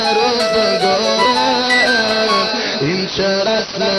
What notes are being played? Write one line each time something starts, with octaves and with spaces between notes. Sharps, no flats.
G#5
E5
F#5
C#5
B5
A5
B6
G6
E5
C#6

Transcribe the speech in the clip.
روزگاره این چه رسم